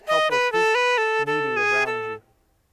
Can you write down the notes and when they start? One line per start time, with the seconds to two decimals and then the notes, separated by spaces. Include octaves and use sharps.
0.08 D#5
0.31 B4
0.52 A4
0.75 B4
0.98 A4
1.27 A4
1.57 G#4
1.86 A4